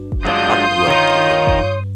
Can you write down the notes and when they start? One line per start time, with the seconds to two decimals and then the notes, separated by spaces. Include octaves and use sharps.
0.25 F#3 G#3 D4 F4 C6 D#6 G6
0.87 D#3 D#4 C#5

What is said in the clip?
tepat gue lakuin.